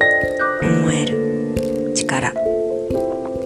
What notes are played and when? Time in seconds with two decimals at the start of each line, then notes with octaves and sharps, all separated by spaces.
0.01 D5 D#5 G5 A#6
0.39 B4 D#5 D6 F#6 G6
0.62 A#2 D3 D#3 A3
2.36 E5